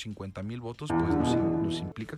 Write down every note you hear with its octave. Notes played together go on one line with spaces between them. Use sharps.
E2
E3
D3
B2
E3